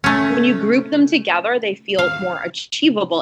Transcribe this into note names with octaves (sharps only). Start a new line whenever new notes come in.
A3 C#4
F5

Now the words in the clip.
when you group them together, they feel more achievable.